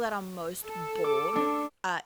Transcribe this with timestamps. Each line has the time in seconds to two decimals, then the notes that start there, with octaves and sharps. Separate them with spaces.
0.67 A4
1.04 D6
1.36 D4